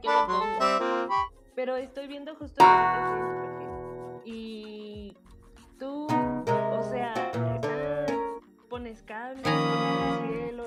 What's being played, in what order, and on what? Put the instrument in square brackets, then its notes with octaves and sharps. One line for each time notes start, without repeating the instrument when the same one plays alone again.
[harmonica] D4 A4 B5
F#3 C6
A4
G3 C4 E5
A#3 C4 F4
G4 B5 C#6
[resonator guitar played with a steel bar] E2 B2 F#4 A#5
[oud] C#3 B3 D#4
C3 G#3 A#4
C4 F4 F#4
A#2 E3
D3 D4
C#4 A#4
[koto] D#3 G#5 A#5 [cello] F3 C#4 [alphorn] A#3 [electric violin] B5 D#6